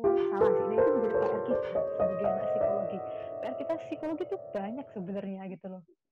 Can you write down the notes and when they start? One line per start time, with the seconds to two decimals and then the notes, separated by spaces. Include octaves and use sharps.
0.04 F4 G4
0.41 A4 B4
0.78 A#4 C5
1.14 B4 C#5
1.51 C5 D5
1.75 C#5 D#5
1.99 C#5 D#5
2.24 E5 F#5
2.61 D5 E5